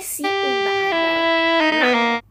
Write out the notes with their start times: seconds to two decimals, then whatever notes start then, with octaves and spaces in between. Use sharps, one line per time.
0.24 G4
0.92 E4
1.61 D#4
1.72 D#4
1.82 B3
1.94 A#3